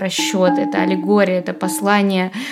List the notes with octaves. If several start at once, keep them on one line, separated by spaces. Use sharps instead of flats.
D#4
D4
D#4
D#4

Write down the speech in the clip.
расчет, это аллегория, это послание